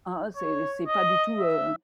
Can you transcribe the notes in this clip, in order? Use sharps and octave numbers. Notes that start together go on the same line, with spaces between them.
C#5
D#5
E5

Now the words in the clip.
Hein. C'est pas du tout.